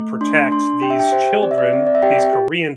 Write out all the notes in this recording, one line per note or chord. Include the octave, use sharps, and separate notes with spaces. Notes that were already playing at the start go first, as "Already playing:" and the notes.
Already playing: A3
D4 C6
D4 C6
G4 G5
E5
G5
G4 C5
C4 D5
E5
D5
C4 E5
D5
E5
G4 G5
G4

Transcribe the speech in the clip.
protect these children, these Korean